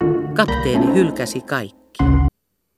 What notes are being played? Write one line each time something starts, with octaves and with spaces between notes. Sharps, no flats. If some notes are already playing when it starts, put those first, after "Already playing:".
D3 D#3 A3 F4 F#4
C2 G3 A#3 B5 G6 A#6
A3 C#4 E4 F4 A4
C4 D#4
A1 D2 C#3 C#4 F#5 C6